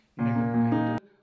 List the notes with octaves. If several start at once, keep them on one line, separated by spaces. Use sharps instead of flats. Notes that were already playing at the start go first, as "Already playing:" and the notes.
A#2
A#3
A#2
D#4